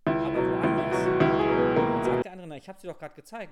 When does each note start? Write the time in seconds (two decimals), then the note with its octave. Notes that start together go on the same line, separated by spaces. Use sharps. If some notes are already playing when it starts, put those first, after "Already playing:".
0.07 C#2 E4
0.35 B2 F#3
0.63 C#2 E4
0.78 E4
0.91 B2 F#3 F#4
1.06 F#4
1.20 C#2 E4
1.39 G#4
1.49 B2 F#3
1.58 B3
1.76 C#2 A#3
2.05 B2